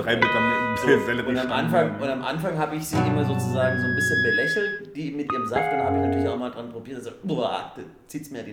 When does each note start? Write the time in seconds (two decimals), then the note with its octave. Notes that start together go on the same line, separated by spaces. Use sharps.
0.22 B4 D#5
2.93 G2 B2 F#3 A5
3.61 G#6
5.30 D#6
5.56 G#4 F5 F#5
5.83 F#2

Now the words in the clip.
drei Blätter So, Sellerie und am Anfang, und am Anfang habe ich sie immer sozusagen so ein bisschen belächelt, die mit ihrem Saft. Dann habe ich natürlich auch mal dran probiert, so, boah, da zieht es mir die